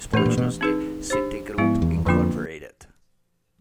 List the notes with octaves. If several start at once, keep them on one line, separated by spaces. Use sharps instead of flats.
A2 E3 A3 D4 G4
A#2
B2
C4 D#4 G#4 B4
D4 G4 C5
G#2 F3 G#3 B3 E4
E2
F2 D3 F3 A#3 D4 F4